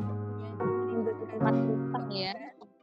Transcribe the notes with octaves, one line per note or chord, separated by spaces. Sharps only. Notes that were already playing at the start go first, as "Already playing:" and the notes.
Already playing: G#2 G#3
F#4 A#4
C#3 F#3 A#3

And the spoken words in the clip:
Yang diceritakan tempat cerita ya.